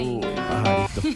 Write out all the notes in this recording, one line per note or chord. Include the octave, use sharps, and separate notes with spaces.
D3 F4
F2 F#4
F2
G3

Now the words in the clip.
Uy, pajarito.